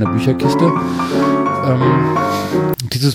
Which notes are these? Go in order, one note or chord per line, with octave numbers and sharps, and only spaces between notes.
F2 D6
D3 F#3 A3 C#4 A#5
B5
C6
C#6
F2 D6
D6
D3 F#3 A3 C#4
C#6
G1 C#6
F#2 D#3 F#3 C6
G1 C#6
D#3 F#3